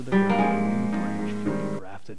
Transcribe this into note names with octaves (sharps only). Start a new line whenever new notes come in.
G#2 G3
A#3
F3 G#3 C4 D#4
G#2
F3 C4 D#4
G#2
D#3 G3 C4 D#4